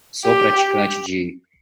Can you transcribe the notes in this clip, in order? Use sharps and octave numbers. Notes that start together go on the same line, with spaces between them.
G4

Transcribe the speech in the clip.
Sou praticante de,